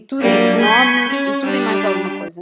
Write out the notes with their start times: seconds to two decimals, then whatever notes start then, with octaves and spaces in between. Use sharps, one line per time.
0.20 F#3 G3 A#3 D4 G4
0.61 G#5 B5 C#6 G6 G#6
1.09 C#4
1.44 G3 D4 G4